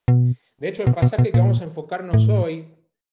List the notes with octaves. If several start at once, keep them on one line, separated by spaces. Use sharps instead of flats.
B2
B2
B2
B2
A#2
A2